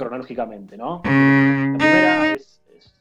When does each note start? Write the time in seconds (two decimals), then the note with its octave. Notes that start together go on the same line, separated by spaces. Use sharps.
1.05 C#3
1.80 D#4